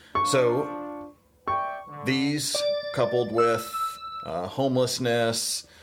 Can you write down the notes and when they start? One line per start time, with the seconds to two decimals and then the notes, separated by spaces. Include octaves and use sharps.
0.15 F3 D4 C#6
1.48 D5 E5 G5 C#6
1.89 D3
2.55 D5
3.38 E6